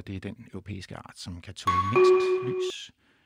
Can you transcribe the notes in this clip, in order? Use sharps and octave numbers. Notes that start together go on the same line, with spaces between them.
C#6
F#4